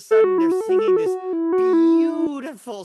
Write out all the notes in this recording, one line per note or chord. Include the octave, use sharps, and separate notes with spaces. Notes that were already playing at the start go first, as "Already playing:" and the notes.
A4
F#4
E4
F#4
A4
F#4
A4
F#4
A4
F#4
E4
F#4
E4